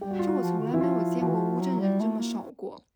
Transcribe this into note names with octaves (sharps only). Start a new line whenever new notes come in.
G3 G4
F#4
F4
F#4
F3
D3
D#3
E3 E4
F3 F4
F3 F#4
E3
F3
F#3
G3
A3
A#3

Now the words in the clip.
就我从来没有见过乌镇人这么少过。